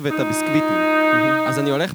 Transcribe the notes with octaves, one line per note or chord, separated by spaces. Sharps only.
G#2 F3 G#3 D#4